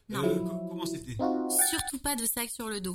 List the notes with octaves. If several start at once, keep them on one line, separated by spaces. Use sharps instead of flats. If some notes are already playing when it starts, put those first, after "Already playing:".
F3 F#3 E4
C4 D#4 F4 F#4
F#5 G5 A6